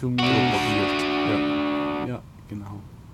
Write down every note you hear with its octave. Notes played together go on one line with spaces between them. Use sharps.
D4 F#4